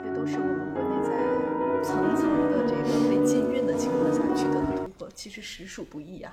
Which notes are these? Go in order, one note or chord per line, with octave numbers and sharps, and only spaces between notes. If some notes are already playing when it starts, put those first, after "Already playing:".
Already playing: F#2 F#4
D3
F#2 F#4
D#3
F2 G#4
D#3
A#4
F2 B4
B4
D#3
A#4
F#2 B4
A#4
D3
F#4
F#2 D#4
D#4
D#3 D4
B3
D2 B3
A#3
D3
B3
D2 D4
B3
D3
B3
F#2
D3
F2 A#3
B3
D3
D#4
D2
F#4
D3
A#4
F#2